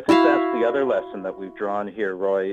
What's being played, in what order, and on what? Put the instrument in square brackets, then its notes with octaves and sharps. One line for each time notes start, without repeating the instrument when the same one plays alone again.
[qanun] E4 F#4 E5 F5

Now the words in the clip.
think that's the other lesson that we've drawn here, Roy,